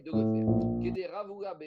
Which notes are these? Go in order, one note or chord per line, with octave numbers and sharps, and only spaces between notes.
A2
A#1